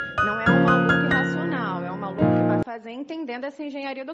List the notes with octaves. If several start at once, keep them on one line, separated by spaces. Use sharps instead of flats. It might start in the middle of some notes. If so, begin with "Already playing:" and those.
Already playing: F6 G#6
D#6 F#6
C#3 F3 A#3 F6 G#6
D#6 F#6
F6 G#6
F#6 A#6
A#2 F3 A#3 D#4